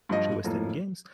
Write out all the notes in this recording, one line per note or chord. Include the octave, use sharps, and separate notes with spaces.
G2 F3 D#5
F2 A2 A#3